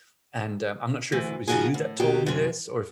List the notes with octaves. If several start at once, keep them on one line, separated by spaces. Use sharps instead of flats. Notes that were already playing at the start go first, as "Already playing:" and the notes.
D2 E3
C#3 F3 G#3 D#4 F#4 G#4
A2
D#2 B2 F#3 G4
F#2 C3